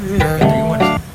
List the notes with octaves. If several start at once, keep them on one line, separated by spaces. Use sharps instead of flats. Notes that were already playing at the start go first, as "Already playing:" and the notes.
A#4 B4 G5
C2 D3 D#3 A3
F#3 D4 F5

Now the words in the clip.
Iya. Nggak three in one sih.